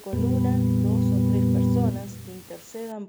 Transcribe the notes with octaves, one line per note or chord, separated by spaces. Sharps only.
F2 A#2 G3 B3